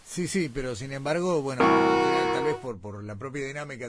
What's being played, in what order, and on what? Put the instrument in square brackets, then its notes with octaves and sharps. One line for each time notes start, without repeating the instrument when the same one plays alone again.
[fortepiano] C2 E3 C#6 [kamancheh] F#4 [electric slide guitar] A#4